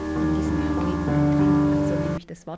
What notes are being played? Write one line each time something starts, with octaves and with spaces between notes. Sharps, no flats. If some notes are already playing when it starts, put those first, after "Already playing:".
Already playing: D#2 D#3 G3
D#2
G2
F3
D3
G2